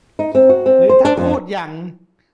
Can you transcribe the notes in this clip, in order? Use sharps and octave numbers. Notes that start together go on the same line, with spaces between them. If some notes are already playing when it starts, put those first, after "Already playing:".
D#4
C4
F#4
C4
C5
D4
F2